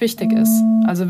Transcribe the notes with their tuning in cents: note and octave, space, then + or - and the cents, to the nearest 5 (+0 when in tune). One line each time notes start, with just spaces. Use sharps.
A3 +20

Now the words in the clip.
wichtig ist. Also